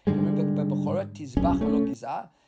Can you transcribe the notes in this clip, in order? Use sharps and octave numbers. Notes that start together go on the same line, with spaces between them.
G#2 D3 G3 G#3
D1 B1 C#4
A3 C#4